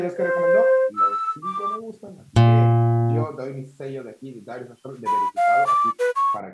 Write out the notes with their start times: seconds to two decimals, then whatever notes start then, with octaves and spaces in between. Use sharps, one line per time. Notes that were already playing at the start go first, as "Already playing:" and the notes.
0.17 C5
0.95 E6
1.44 D6
2.36 A#2
5.06 B5
5.37 F5
5.66 D6
5.99 B4
6.16 C#6